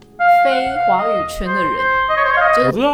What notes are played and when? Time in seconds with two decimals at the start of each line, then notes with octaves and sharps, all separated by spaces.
0.20 F5
0.51 F#5
0.75 F5
0.99 D#5
1.47 C5
1.78 C5
2.09 D#5
2.17 C#5
2.24 C5
2.33 C#5
2.37 F5
2.41 D#5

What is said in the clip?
非华语圈的人。就是直